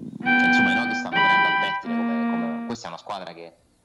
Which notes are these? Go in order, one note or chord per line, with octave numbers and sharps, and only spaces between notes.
B3 G5
G5 B5
A#3